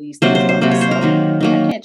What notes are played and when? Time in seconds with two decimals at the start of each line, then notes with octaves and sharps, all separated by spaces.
0.22 C3 F#3 A#3 C5
0.35 C5
0.49 C5
0.61 C3 F#3 A#3 C5
0.71 C#5
0.81 C5
0.91 A#4
1.01 D#3 F#3 A#3
1.41 D#3 F#3 A#3